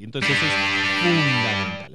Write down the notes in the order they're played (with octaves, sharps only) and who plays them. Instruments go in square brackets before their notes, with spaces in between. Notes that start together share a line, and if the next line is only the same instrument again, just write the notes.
[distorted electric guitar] G3 D4